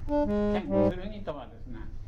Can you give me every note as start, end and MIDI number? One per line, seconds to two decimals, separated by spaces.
0.08 0.23 62
0.25 0.57 56
0.68 0.88 44
0.68 0.88 55